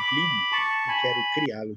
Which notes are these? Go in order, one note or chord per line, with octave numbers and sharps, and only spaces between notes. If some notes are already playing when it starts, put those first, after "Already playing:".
Already playing: B5 D6
A5 C#6
G#5 B5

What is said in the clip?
clima e quero criá-lo